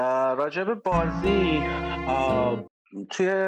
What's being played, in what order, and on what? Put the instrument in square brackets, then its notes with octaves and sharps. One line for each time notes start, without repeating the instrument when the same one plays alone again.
[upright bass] A#1 G3 [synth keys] E3 F3 C#4
[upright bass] C#2 [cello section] F4 [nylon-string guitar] A#4 F5
[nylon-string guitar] A#2 G#3 A3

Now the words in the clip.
راجب بازی توی